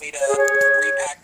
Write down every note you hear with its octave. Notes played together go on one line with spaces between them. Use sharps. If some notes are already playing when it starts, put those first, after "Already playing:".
C#5
G#4
C#5